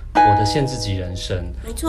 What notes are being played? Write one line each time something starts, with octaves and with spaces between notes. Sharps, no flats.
D#4 B4 G#5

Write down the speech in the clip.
《我的限制级人生》。没错。